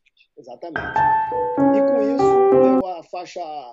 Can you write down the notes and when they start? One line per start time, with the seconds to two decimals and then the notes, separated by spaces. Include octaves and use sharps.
0.76 G6
0.96 A5
1.32 B4
1.57 C#4
2.19 G4
2.52 C4